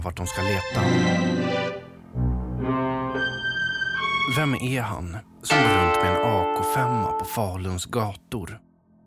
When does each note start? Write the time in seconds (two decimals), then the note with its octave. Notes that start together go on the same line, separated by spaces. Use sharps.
0.21 C5 A5 A6
0.67 G2 B2 F3 C4 C5 B6
1.31 G4 B4 D5
2.15 B1
2.61 C3
3.17 G6
4.00 C#6
5.50 D4 F4 G4 A4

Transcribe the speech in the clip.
vart de ska leta. Vem är han som går runt med en AK5 på Faluns gator?